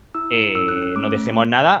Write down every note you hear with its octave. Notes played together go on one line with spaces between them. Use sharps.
E4 E6
E4
C#4 E6
F#6
C#4
F#6
A3 D6
A3